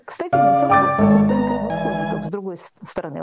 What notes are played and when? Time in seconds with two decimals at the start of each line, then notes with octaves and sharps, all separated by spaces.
0.33 C#3 D5 F5
0.69 G5 D6 A6
0.98 G#1 A4 C#5
1.29 B3 A#5
1.70 E3 G#5